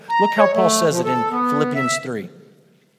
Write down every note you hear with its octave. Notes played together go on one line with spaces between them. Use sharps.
A#5
C#5
A3
F3
A4
B3
E5